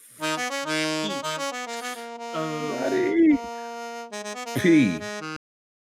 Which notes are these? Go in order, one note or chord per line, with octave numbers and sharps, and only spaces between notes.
D#3 D#4
B3
C#4
D#3 D#4
C#4
D#3 D#4
C#4
B3
A#3
B3
A#3
A#3
A#3
G#3
G#3
B3
A#3
G#3
G#3
D#3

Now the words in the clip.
E. Oh. Not E. P.